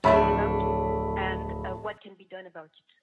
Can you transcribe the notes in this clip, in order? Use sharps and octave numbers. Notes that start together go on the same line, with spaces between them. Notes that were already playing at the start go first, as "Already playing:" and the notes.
D1 F2 A3 D4 G#4 C#5 E5 B5